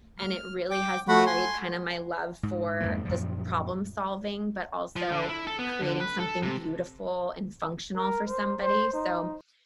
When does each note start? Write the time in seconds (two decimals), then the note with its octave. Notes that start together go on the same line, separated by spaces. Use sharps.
0.19 F6
0.71 G5 D6
1.08 A3 F#4 F#5 B5
1.26 G#5 C6
2.43 G#2
2.80 F2 G#2 F3 A#3
3.05 F#2 A#2 F3
4.96 F3
5.12 D3
5.29 E4
5.47 A4
5.59 B3
5.81 D3
6.00 B4
6.20 A4
6.43 C3
7.96 A#4
8.28 C5
8.62 C5
8.94 D#4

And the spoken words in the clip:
And it really has married kind of my love for this problem solving, but also creating something beautiful and functional for somebody. So,